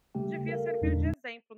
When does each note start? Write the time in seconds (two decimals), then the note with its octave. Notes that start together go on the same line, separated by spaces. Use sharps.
0.15 C#3 G3 A3 G4 G5
0.47 A4 A#4 F5
0.82 E2 A#2 D3 G#3 D4 D#4